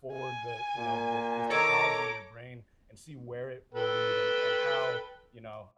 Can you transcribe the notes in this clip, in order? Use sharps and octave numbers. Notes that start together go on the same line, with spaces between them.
G#5
A#2
D#3 A4 C#5 A#5 D6
A4 B4 G5